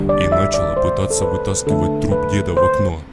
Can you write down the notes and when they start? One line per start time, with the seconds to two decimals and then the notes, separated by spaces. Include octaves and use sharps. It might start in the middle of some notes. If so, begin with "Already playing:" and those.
Already playing: D3 G3
0.09 D5
0.32 E5
0.54 D5
0.77 C5
1.10 A4
1.22 B4
1.67 D3 A3 A4
2.12 B4
2.57 C5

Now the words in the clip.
и начало пытаться вытаскивать труп деда в окно.